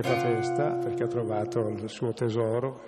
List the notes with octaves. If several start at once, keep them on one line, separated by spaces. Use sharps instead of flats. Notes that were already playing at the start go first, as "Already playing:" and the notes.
C3 F4 F5 F#5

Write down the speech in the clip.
fa festa perché ha trovato il suo tesoro,